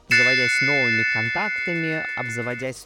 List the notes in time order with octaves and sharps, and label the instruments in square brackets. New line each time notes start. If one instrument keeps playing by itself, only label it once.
[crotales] F#6 A6 C7 C#7 E7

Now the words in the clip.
заводясь новыми контактами, обзаводясь